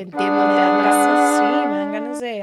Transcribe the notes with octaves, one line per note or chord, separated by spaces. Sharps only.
D4 G#4 B4 F#5